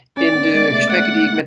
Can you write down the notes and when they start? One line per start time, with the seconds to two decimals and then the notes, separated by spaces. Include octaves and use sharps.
0.17 C#4 D5
0.35 B3
0.54 G#3
0.72 A3
0.90 F#5